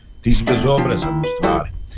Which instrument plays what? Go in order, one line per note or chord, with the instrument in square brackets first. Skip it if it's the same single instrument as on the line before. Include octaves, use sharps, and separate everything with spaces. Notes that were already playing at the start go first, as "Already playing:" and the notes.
[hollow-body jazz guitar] A2 D3 B3 D4 D5 E5
F3 D4 F4 G4
D#3 E4
B4
F3 G3 E4 F#4 A4